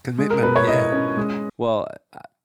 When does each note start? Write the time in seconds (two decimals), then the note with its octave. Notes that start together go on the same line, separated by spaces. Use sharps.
0.18 G#3
0.30 A#4
0.43 B2 B4
0.56 C#5
0.67 E4 D#5
0.92 C#4
1.17 G#3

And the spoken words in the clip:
commitment. Yeah. Well, uh,